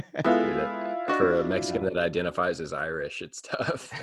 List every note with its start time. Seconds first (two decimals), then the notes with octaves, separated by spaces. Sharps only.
0.24 G#3 B3 E4 F4 A4
1.08 D4 F#4 D#5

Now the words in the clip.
that for a Mexican that identifies as Irish, it's tough.